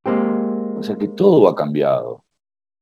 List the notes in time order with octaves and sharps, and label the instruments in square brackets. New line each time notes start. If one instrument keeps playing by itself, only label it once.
[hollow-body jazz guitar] G#3 A#3 C4 G4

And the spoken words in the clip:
O sea que todo ha cambiado.